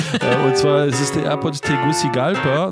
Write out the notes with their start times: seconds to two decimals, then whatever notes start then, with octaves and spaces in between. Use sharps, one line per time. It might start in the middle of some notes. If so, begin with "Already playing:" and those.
0.21 B3 D4 G4
0.92 C#3 F#3 B3
1.63 A3 D4 F4 A4
2.34 D#3 F#3 A3 C4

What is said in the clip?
äh, und zwar es ist der Airport Tegucigalpa.